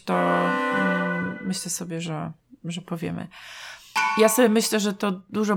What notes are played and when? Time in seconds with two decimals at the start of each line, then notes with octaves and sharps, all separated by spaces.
0.11 C4 D4 B4
3.96 A5 B5 C#6 F#6 C#7 D7